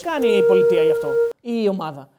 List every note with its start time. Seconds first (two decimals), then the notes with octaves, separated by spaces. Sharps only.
0.17 A#4
1.01 A#4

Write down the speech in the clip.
Τι κάνει η πολιτεία γι' αυτό ή η ομάδα.